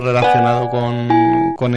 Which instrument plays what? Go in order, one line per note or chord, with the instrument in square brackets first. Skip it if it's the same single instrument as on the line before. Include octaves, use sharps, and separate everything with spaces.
[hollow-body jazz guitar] B4 F#5 [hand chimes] D5 G#5
[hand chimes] E4 G#5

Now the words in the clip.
relacionado con, con